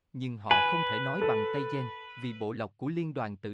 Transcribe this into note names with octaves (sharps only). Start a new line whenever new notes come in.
B4 G#5
A4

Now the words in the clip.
nhưng họ không thể nói bằng Tây Gen, vì bộ lọc của liên đoàn tự